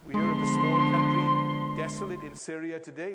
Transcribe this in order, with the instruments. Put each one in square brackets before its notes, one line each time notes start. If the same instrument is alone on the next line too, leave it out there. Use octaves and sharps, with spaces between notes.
[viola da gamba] D3 F3 B3 [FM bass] G#3 [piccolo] C6